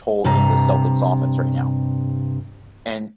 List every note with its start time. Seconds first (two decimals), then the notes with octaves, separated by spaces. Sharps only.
0.24 G2 C3 A#5